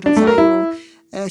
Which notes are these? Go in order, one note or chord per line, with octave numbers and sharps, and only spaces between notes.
D4
A3
A#4
E4